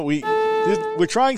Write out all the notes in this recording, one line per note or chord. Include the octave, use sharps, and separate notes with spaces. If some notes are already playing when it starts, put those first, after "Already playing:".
A4